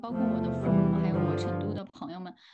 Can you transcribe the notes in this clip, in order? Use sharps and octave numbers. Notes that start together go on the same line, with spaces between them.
E2 C3 F3 A3
E3 G3
G2 D3 F3